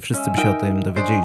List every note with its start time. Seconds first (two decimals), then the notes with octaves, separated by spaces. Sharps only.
0.14 G#3 C#4 E5
0.37 D#4 A#4 G5
0.96 C#4 D4 C5 D#5